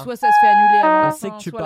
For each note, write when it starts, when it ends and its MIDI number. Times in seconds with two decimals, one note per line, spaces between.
0.24 0.82 80
0.83 1.11 63